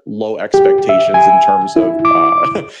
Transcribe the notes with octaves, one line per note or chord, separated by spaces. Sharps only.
G4
E5
G#5
E4
D6